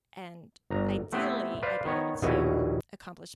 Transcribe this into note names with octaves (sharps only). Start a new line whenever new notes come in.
G1 A#5
A3 B3 C4 E4 G4 B4
B4 C5 D5 F5
D#3 B3 C#5 A#5
A#1 D#2 B2 E4 C#5 D#5